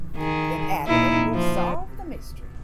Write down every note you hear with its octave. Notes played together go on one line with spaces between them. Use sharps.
D#3 G#4
A#2 D#4 E4
F3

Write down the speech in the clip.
Then Adeline will solve the mystery.